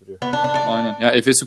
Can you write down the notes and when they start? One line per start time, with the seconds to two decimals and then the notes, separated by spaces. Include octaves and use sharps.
0.22 B3
0.33 D4
0.44 D4
0.55 D5